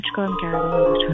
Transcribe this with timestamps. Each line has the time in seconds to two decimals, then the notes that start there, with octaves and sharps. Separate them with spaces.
0.05 B5 C6
0.28 A4 B5 C6 D#6
0.53 B4 F5 G#5 D#6
0.72 G#4 B4 C5 F5 A#5
0.85 D4 F4 G#4 D#5 C6 C#6